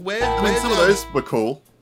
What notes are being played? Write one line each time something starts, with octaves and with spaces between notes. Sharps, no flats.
A1 E4 A#4 F#5 G5 A5